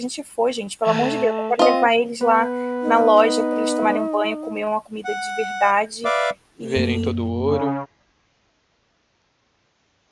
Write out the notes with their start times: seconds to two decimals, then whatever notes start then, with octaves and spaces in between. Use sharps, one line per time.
0.86 A3
1.59 C4 F4 D#5
2.21 B3 B4
2.82 D#4
5.05 F#5
6.05 B4 D5 E5 F5 D6
6.76 F#2 A#3
7.44 C#3